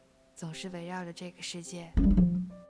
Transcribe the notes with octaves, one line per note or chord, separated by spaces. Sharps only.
C#4
G3
D4
F3